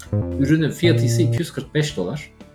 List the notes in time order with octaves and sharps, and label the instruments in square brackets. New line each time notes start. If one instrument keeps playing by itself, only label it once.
[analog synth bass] G#2
F2
A#2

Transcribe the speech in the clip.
Ürünün fiyatı ise 245 dolar.